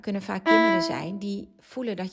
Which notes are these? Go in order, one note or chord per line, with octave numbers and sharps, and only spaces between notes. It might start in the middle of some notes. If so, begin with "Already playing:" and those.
E4